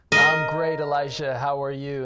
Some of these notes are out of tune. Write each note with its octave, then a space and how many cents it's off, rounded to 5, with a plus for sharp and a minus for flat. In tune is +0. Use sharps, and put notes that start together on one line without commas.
A#4 +0 D#5 +0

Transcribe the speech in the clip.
I'm great, Elijah. How are you?